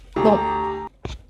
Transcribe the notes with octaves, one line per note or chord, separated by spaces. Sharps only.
D2 G4 A#5